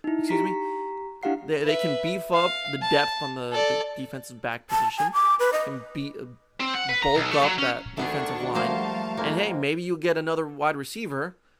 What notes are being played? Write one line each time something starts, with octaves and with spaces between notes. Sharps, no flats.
D#4 E4
G4 A#5 B6 C7
D4 E4 G4 F5 F#5 C7
B4 E5
F5
A5
A4 D5
A5
G#5
D6
B4
D#5
C4
F#5
B4
A#5
B1
A3
F#3
C#4
D2 D#3 A3 B3 D4 F#4 G#4 C#6
F3 G3 A3 A#3 C5 F5 A5
F2 G#2 A#3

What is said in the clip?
excuse me. They, they can beef up the depth on the, the defensive back position. They can be uh, bulk up that defensive line, and hey, maybe you get another wide receiver